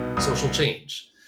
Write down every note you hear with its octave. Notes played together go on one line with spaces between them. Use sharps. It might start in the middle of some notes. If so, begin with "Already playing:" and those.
Already playing: C2 B2 B3 D#4
C2 D#6